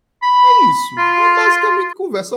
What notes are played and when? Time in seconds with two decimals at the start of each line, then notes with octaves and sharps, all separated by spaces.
0.23 B5
0.98 F4